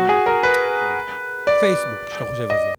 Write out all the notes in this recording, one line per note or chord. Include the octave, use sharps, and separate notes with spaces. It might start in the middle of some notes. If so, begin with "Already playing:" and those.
Already playing: F#4
G#4
A#4
B4
D5
D#5